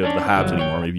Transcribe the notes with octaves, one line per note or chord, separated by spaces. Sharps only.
C#4 D4 C#5
G1 F#3
C#5 G5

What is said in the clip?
out of the Habs anymore. Maybe